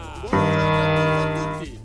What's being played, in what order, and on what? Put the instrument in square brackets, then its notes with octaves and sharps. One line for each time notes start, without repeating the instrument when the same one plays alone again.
[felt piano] G2 [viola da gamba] D#3